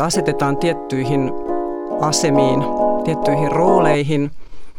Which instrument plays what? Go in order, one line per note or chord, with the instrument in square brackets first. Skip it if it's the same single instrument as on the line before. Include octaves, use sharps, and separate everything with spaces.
[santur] D4 F4 G#4 B4
D4 F4 G#4 B4
D4 F4 G#4 B4
D4 F4 G#4 B4
G#3 B3 D4
G#3 B3 D4
G#3 B3 D4
G#3 B3 D4
B3 F4 G#4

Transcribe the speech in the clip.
asetetaan tiettyihin asemiin, tiettyihin rooleihin–